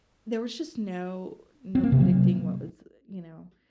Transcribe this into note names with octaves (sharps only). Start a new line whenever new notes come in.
C4
A#3
C3
F#3